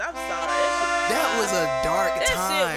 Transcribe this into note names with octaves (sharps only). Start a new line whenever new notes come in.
C4 E4
E4
D4 F4 D5
F5
C4 E4
B3
C4 E5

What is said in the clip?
I'm sorry, that shit was That fire. was a dark that time.